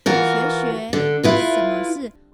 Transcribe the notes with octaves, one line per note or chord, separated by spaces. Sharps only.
E3 F4 F#4 A#4
D3
E4 F4 B4